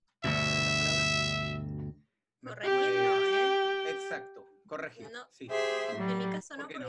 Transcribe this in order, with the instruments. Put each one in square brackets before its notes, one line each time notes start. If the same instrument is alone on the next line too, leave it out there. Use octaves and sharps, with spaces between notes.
[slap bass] D2 G2 B2 [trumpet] E5
[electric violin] G4 G5
[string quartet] G4 G#4 C5 E5 C6
A2 F#3 G3